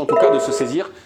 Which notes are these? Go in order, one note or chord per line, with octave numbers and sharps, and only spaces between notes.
G#4 A#4 C#5 E5 B5